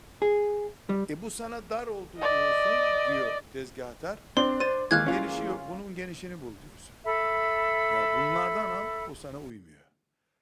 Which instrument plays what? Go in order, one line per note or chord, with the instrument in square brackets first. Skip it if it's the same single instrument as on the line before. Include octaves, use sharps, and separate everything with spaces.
[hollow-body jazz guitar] G#4
G3
[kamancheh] D5 D#5
[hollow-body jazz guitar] C4 [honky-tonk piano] D4 [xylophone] C6
[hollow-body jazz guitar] C5 [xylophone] A6 D#7
[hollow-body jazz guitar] D#2 [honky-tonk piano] E3 G#3 A#3 [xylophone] F6 F#6 G#6
[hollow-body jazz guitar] C#4 F4
[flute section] A4 E5 B5